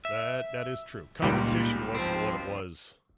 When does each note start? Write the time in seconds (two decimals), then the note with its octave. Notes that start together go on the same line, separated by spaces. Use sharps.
0.05 E5
1.22 C#2 A#2 D#3 G3
1.95 F3 C4